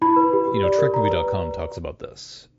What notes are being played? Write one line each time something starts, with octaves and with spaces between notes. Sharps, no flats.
E4 B5
B4
G4
G4
D5
A#4
D5 A#5
B4